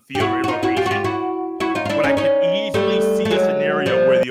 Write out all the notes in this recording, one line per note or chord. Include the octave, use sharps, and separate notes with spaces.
G4
E4 F#4
F#4
D#4 F4
E4 F#4
F4 G4
F#4
F4 G4
E4 F#4
E4 F#4
D#4 F4
F4
D4 E4
C#4 D#4
C#4 D#4
G3 A3
A3
F#3 G#3
F3 G3